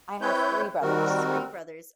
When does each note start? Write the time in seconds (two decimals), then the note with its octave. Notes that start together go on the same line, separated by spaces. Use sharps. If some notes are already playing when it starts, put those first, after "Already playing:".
0.21 C4 E4 B4 C#5 G6
0.82 D#3 G3 C4 F#4 A#4